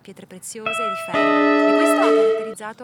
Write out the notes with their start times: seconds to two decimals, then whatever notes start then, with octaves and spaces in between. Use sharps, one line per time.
0.66 E5
1.14 D4 G#4 D#5 E5
2.03 A4